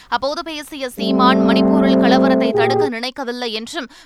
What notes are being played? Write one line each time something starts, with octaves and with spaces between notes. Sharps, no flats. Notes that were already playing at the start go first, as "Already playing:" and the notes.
G3 A3 C4
A#2 G4 G#4